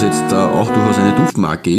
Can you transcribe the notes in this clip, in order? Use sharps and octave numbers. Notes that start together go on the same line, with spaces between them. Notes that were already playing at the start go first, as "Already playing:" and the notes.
Already playing: D#3 F#4
A#3
A#3
A#3
B3 F#4
A#3
D#3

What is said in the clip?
jetzt äh, auch durchaus eine Duftmarke